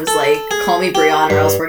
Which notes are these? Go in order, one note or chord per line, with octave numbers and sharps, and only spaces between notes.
A4
G#4
G4
G2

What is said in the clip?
was like, "Call me Brianna, or else we're